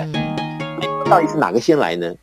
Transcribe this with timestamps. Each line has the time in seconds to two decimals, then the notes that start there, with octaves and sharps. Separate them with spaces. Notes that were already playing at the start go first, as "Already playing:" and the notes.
0.14 D#3 A#3 D#5 G#5
0.38 D#5 G#5
0.60 C#5 F5
0.82 G#4 C#5
1.05 D#3 G#3 F4 A#4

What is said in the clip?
嗯，那到底是哪个先来呢？